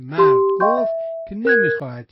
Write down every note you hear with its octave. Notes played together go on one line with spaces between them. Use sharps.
G4 C6
D#5 F5 G5 C6 C#6 G6
E5
A#4 F#6 G#6